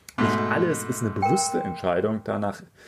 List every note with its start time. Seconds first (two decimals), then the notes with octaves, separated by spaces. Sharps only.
0.18 G#2 B2 A3
1.22 A#4 G5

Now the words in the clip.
Nicht alles ist eine bewusste Entscheidung, danach,